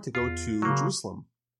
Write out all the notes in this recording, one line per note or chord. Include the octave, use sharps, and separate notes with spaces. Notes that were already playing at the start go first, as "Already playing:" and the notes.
E2 F4
C#3 F#3 A#3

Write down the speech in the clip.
to go to Jerusalem.